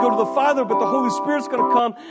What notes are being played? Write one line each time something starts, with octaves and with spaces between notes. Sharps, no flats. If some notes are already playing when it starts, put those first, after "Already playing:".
Already playing: G3 C4 E4
G3 D4 D6
G3 C4 E4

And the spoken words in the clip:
go to the Father, but the Holy Spirit's going to come